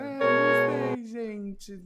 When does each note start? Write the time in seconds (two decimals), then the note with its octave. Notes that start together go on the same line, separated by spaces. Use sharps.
0.20 B2 G#3 B3 A#4 C#5